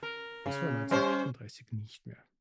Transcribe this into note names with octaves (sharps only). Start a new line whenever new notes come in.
A#4
C#3
G3 C#4 C5